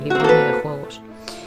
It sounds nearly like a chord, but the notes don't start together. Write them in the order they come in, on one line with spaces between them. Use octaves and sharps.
F#4 C4 A#3 A4 B4